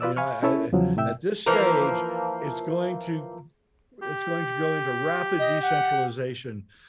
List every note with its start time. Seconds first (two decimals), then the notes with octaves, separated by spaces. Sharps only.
0.01 F4 B4 D5 E6
0.16 F5 G#5 B5 C#6 F6
0.43 C#4 E4 A4 C#5 E5 B5
0.72 E2 C#3 F3 F#3
0.97 A2 C3 E5 G5 E6
1.46 E3 F3 A#3 A#4
4.02 G4
5.39 D#5
5.62 F#5